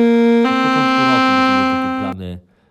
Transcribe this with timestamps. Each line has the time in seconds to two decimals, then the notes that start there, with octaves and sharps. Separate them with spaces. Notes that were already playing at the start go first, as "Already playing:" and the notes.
Already playing: A#3
0.45 C4